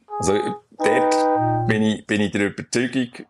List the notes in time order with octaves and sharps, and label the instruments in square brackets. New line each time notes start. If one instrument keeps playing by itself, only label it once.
[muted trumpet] G#4
[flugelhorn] D#4 [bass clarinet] B4 [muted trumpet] G5
[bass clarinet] A#2